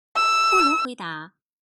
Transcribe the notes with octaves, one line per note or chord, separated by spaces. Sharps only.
E6